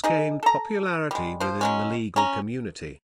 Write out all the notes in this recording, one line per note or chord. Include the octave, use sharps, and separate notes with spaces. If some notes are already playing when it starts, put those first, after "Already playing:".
D#4 G#4 D#5
A4 A#5
G3 G#3
F3 C5
F#3 G#3 C#4
C#4 A#5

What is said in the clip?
gained popularity within the legal community.